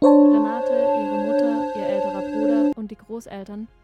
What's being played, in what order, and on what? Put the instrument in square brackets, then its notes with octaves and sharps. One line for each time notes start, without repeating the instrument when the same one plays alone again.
[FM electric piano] D4 C5 C#5 A5